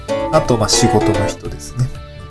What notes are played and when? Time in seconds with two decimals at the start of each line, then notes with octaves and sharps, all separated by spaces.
0.08 A2 C#4 D4
0.33 F2 A2 C#3 G#4 C#5 D5
0.47 A#3 D#5
0.72 B3 C#4 F4 F#4 A#4 G#5
1.00 G#2 C3 E4 G#4 E5 A5
1.14 A#2 F3 A3 C4 D4 F4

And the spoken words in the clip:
あと、まあ仕事の人ですね。